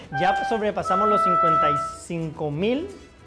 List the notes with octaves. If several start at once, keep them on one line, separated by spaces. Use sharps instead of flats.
G5
E5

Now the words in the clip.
Ya sobrepasamos los 55 mil